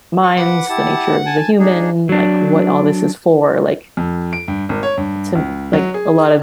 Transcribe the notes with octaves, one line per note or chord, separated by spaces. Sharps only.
G#5 C#6
B4 F#5 D6
E4 G4 A5
G#5 A5
D4 D#4 G#4
F#3 D4
F2
D7
G2
G#1
C#5
G2
C#2
F#3
G#4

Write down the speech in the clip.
minds the nature of the human like what all this is for. Like to like a lot of